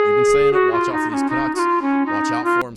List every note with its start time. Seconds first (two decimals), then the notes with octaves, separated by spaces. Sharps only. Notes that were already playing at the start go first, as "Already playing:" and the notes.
Already playing: G#4
0.53 F#4
0.72 F4
0.92 D#4
1.10 D#4
1.14 C#4
1.29 D#4
1.55 F#4
1.59 F4
1.81 C#4
2.06 D#4
2.44 F4